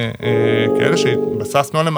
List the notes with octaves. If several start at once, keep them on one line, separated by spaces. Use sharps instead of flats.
G1 G#4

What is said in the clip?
אה, כאלה שהתבססנו עליהם.